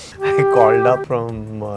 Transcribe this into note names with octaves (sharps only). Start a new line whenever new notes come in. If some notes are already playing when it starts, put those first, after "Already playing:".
G4